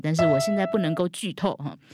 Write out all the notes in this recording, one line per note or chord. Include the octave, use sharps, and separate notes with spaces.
E5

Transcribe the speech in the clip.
但是我现在不能够剧透哈，